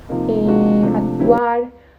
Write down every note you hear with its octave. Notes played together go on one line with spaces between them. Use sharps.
C3 F3 A#3 D#4
C3 F3 A#3 D4 F#4
C3 F3 A3 D4
D3 F#3 B3 E4 G4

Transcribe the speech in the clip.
eh, actuar